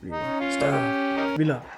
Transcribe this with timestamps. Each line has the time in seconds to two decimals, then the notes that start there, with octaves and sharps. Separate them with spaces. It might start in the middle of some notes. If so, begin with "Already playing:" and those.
0.10 D#4
0.26 C#4
0.40 F4
0.72 G4
1.17 D#4 G4 A#4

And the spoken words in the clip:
blive større, vildere.